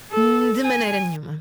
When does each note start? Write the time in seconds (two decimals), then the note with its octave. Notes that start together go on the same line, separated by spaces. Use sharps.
0.12 A4
0.63 G#5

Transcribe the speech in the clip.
de maneira nenhuma.